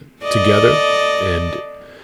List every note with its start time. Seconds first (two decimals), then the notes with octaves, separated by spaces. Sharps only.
0.23 A4 D5 D#5